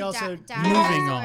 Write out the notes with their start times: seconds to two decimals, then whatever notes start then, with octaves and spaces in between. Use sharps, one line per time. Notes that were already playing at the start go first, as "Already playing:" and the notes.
0.64 D#4
0.74 E4
0.84 F#4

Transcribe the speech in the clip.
also- doc- doctors Moving on.